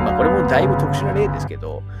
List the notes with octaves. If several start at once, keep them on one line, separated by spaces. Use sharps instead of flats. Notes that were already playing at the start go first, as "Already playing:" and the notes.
Already playing: D2 F#3 F5
B3
C#3